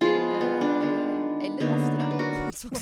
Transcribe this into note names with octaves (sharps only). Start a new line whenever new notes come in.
F3 G#3 B3 F4 G#4
B3
D4
D#3 G#3 B3
D3 F#3 A#3 B3 D#4
D4
B4
F#4 A#4